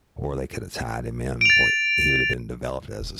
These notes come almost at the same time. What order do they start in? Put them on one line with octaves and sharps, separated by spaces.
D7 F7 A6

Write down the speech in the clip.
or they could have tied him in, or he would have been developed as a